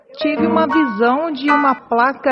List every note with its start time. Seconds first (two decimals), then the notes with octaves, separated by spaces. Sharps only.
0.21 D#5
0.37 G#2 A#3
0.69 A#5 C#6 F#6
1.48 A5 D6 D#6 F#6 B6